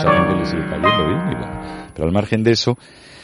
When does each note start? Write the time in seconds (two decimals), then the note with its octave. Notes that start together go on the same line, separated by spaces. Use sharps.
0.06 C#2 D#3 F#3 C#5 D5
0.84 D#5 C6